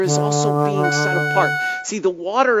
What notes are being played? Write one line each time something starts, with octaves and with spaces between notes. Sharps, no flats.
D3
F#5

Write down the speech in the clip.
is also being set apart. See, the water